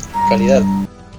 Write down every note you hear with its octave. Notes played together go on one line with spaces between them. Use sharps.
G2 A#5